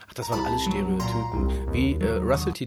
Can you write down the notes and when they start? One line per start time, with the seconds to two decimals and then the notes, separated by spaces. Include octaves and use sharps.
0.22 A#5
0.32 C2 A5 B5
0.66 F#3
1.00 A#2 A#5 C6
1.33 C2
1.67 D#2
2.01 F#3
2.34 D3 C#6 D#6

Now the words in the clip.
Ach, das waren alles Stereotypen. Wie äh, Russell T.